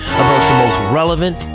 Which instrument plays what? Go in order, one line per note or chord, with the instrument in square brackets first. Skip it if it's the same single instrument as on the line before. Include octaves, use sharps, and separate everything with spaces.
[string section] C#4 E4 F#4 [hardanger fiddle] A4 A#4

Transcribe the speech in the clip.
about the most relevant